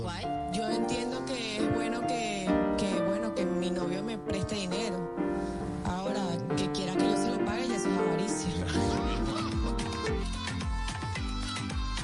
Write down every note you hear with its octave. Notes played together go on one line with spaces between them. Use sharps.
D3 F5
F5
F3 A#3 D4 F4
G5
C3
F3 A3 D4 F4
D#3 F5
G3 A#3 D4 D#5
A2 D5
F3 C4
D3
A3 D#4
F2 A#4
D#3 G3 D4 F4
D3
G3 C4
D3
G3 D4 F4
A#2 F4
G4
G3 D4 F4
A4
D#3
G3 A#3 D4 F4
A2
G3 A#3
A4
G4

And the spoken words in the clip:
Guay. Yo entiendo que es bueno que que bueno que mi novio me preste dinero. Ahora que quiera que yo se lo pague ya eso es avaricia.